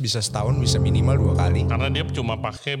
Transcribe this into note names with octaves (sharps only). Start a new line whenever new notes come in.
F#1 C2 F2